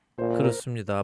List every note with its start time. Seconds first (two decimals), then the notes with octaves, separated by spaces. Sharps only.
0.18 A#2 C5
0.44 A#4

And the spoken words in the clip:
그렇습니다.